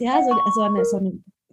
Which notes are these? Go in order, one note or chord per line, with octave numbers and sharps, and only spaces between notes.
F#5
C#6
A#4